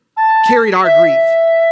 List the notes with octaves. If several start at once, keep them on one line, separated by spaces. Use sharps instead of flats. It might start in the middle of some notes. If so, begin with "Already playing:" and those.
A5
E5
E5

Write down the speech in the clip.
carried our grief.